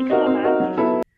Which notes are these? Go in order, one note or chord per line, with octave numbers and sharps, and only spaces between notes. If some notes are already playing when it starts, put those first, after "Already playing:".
Already playing: C4
D#4 F#4 A#4
C4
D#4 F#4 A#4
F#3
B3 E4 A4